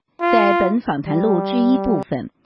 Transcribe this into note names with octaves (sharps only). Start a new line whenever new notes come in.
F4
G3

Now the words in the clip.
在本访谈录之一部分，